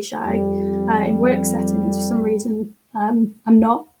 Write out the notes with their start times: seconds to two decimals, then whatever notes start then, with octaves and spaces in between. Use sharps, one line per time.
0.25 F2 G3